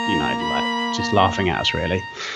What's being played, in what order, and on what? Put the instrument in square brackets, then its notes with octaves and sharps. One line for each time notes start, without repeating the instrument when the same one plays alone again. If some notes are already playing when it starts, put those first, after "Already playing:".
Already playing: [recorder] A#3 [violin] A#5
[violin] B5
A#5
A#5